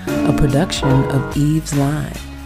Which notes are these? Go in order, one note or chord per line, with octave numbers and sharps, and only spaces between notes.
D2 C#3 A3 D4 F6 D#7
D#3 G#4 B4 A#5 B5 F6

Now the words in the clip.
a production of Eve's Line.